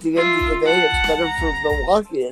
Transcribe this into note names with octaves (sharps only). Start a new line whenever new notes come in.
F4 E5
F#5 A5
A#5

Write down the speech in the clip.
the end of the day, it's better for Milwaukee